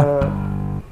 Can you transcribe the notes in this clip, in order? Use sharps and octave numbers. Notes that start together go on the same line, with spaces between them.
G1